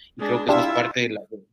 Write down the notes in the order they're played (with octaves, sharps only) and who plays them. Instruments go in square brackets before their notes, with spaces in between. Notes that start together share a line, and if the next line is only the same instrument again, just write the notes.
[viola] G#3 D4
[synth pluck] D4 G4 E7 [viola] E4 E5 [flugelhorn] F4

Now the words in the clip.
Y creo que eso es parte de la,